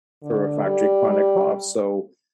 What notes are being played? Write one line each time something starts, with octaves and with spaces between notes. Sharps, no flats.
D3
G3
G3